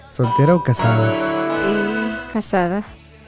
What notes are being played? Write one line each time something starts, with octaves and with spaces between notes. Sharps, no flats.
G3 B3
D3 F#3 E4 G4 A#4 C#5 E5 F5
G#3 B3 C5 E5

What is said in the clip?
¿Soltera o casada? Eh, casada.